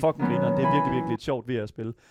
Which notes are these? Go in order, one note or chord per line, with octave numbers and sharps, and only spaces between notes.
D#3 F#3 B3 C#4
E3 G#5 B5
E4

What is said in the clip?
fucking grineren, det er virkelig, virkelig et sjovt VR-spil.